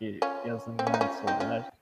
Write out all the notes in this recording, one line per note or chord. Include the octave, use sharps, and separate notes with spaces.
C#4 F4
C4
C#4
D#4
C#4 F4
C4 D#4
C#4 F4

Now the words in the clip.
Bir yazılım mühendisi oluyorlar.